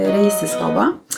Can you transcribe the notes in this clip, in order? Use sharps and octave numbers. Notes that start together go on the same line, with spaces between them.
F#3 D#5
B3
A3